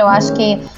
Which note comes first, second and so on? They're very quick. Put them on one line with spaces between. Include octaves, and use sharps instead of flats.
A3 C4 D#3 G#3 C#4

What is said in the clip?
Eu acho que